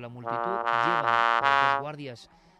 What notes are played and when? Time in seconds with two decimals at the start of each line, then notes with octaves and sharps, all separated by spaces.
0.25 A#2
0.64 A#2
1.03 A#2
1.42 C#3